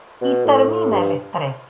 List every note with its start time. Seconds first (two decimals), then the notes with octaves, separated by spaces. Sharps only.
0.21 B2
0.45 A2
0.68 A2
0.91 G2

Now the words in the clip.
y termina el estrés.